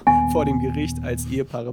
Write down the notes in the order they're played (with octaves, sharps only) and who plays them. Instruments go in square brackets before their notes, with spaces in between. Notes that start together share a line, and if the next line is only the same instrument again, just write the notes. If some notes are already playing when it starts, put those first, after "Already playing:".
[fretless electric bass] D#1 D#2 B3 [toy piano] G#5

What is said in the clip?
vor, dem Gericht als Ehepaare